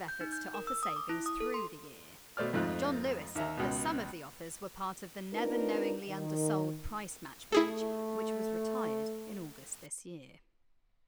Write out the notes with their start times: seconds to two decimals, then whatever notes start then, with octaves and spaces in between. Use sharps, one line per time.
0.08 G6
0.21 D#4
0.32 G6
0.54 A#4
0.67 E6
0.83 D#6
0.96 D6
1.09 E4
1.26 D#6
1.40 A4
1.54 C6
2.37 B2 A3 C5 D5 F6
2.53 F2 G#2 A3 F4 F#6
3.35 D#2 E5 A#5
3.57 C#2 B2
5.34 C4 D4 D#4 F4 A#4 B4
6.08 D#3
7.52 A3 E4 G#4 A4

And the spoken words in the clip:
efforts to offer savings through the year. John Lewis said that some of the offers were part of the Never Knowingly Undersold Price Match Pledge, which was retired in August this year.